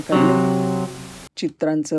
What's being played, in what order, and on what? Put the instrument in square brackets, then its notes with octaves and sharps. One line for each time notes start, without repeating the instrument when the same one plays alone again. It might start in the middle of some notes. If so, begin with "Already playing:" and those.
[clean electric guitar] C3 F#3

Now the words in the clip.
काढले. चित्रांचं